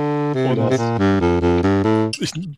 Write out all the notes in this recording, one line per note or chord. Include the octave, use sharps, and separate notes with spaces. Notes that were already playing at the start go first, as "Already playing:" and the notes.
Already playing: D3
C3
A#2
C3
A#2
G2
F2
F2
G2
A2